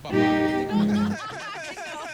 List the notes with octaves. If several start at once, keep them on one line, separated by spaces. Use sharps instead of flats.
A#2 G3 A#3 D#4 G4
G2 F3 G#3